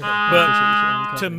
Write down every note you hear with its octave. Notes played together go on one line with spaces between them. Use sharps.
G#3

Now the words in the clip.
But appreciate your own company, to man.